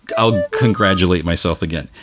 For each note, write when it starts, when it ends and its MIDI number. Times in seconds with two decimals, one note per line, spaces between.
0.11 0.23 76
0.29 0.44 74
0.52 0.73 69
0.74 0.94 87